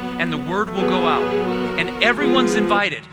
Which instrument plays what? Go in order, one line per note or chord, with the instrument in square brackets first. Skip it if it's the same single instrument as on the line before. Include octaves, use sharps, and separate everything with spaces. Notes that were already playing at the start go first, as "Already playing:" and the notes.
Already playing: [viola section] F#3 B3
F#3 B3 G#4 B4
F#4 A#4
F3 G#3 B3 F4 G#4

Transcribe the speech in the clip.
and the word will go out and everyone's invited.